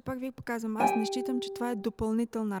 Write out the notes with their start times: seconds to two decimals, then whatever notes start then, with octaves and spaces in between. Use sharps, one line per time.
0.80 G4 G5 G#5